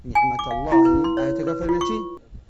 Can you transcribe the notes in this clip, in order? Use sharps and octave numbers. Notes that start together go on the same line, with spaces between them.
G#5
D6
F5
E4
B4
C6
C#5
B4
F4
C#6